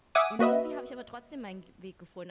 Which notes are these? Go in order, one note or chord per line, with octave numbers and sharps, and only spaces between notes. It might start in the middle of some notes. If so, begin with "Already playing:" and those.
E5 F#5 G#5 D6 D#6
A#3 F#4 B4 D#5 E5